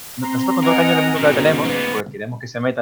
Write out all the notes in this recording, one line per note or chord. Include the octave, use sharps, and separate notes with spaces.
C4 A#5 C6
A#4 D#5 F#5 G#5
G#2 B2 D#3 G3 C#4
A#3 B3 B4